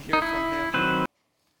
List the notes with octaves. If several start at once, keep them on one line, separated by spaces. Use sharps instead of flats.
D#4
E4
D#3 F#3 C4 B4